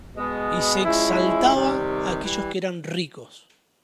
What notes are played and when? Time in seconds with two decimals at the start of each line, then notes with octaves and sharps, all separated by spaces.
0.15 B2 G#3 B3
0.84 F3 G#3 C#4 E4
1.54 C3 D#3 G3
2.23 E3 G3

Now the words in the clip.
y se exaltaba a aquellos que eran ricos.